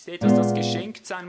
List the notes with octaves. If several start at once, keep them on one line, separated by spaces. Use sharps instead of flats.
A#2 G#3 B3 F4